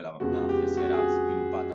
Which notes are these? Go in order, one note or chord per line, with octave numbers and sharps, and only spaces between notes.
F2 C#3 F3 G#3 B3 F#4
G4
F#4
G#4